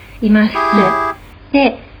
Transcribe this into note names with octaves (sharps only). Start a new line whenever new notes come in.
E4 G4 G#4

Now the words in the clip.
います。うんで、